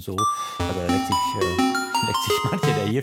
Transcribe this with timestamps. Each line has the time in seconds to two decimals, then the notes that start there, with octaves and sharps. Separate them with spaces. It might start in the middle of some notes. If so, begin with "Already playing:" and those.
0.18 D6
0.60 F2
0.89 C4
1.12 B5
1.41 F#4
1.59 C4
1.75 F6
1.95 A#5
2.14 C6
2.30 G#4
2.63 D3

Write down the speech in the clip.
so. Also da lässt sich äh, leckt sich mancher, der hier